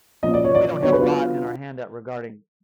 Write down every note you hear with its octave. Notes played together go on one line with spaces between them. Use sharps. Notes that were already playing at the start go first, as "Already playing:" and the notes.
A#2 F3 A#3 C#4 D#5
D5
C#5
D5
D3 F#3 B3 C#5
B4
F4